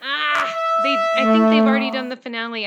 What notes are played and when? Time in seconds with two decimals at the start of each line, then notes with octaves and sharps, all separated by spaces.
0.33 E5
1.17 A3